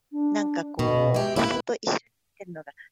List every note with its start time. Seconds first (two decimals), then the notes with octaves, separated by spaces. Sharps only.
0.12 D4
0.79 B2 D#5
1.14 G#3 G4 E5
1.36 A#3 E4 B4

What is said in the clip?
なんかこう、人と一緒にてるのが